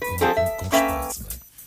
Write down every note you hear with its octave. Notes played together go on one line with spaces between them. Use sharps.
B4
F3 G3 C4 F4 G#4 A4
E5
A#3 C#4 A4 B4 E5 G5